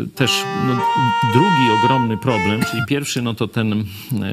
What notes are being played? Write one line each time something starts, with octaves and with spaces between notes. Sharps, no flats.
G3
A#4
A#4
A4
F5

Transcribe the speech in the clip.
też no, drugi ogromny problem, czyli pierwszy, no to ten